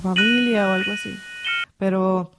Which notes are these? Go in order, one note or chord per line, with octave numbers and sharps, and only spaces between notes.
F#6 A#6 D#7 F#7
F#6 A#6 D#7 F#7
F6 A#6 C#7 E7 G7